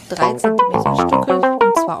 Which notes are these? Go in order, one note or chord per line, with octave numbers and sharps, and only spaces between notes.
B2
A3
B4
A1
C#2
F2
C2
F#3
C4
A#4
E4